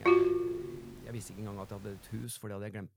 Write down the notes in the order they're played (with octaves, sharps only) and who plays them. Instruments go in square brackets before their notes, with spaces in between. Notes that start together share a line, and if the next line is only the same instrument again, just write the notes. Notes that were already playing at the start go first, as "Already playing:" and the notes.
[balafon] F4 F#4